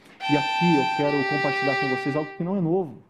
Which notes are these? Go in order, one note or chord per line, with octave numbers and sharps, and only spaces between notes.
G5 A5
G4